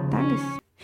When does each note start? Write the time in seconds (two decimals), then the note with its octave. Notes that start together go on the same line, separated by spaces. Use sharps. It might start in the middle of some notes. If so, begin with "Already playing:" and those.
Already playing: D#2 C#3 F3
0.16 C#4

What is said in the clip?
tales.